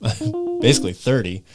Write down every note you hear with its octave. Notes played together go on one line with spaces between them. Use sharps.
D#4
F4
F4
D#4
C4